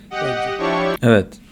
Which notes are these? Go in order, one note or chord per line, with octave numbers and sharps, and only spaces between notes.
G4 D#5 F#5
F3 D4 E4 G4 C#5 C#6